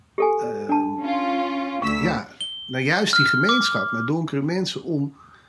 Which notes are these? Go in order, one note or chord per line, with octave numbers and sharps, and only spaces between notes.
G4 A4 G#5
D4 A5
C#4 F4
D2 C#6 E6 B6
G7
F6
D6